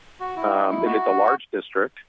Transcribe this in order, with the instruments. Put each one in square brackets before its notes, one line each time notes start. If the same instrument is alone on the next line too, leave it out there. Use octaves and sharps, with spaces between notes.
[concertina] F#4
E4
D#4
E4
F#4